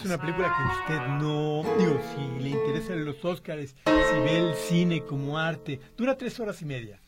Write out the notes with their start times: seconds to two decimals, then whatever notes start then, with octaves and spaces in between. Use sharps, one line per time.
0.18 F#3
0.40 F4
0.53 A#5
0.67 F#4
0.85 D4
0.97 B2
1.63 E3 A3 A#3 G#4 B4
2.52 A3
3.86 A3 D#4 C5 D#5